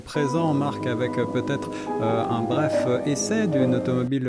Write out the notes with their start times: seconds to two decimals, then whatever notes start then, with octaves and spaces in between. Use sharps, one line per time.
0.14 B3 B4 B5
0.36 G#1
0.58 G#2
0.80 D#3
1.01 B3 B4 B5
1.23 G#1
1.44 G#2
1.65 D#3
1.87 B3 G#4 G#5
2.03 G#5
2.08 G#1 G4 G5
2.29 G#2 F4 F5
2.51 D#3 D#4 D#5
2.73 B3 D4 D5
2.94 G#1
3.16 G#2
3.37 D#3
3.52 D5
3.59 F2 C4 C5
3.80 F2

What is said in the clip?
présent, Marc, avec peut-être un bref essai d'une automobile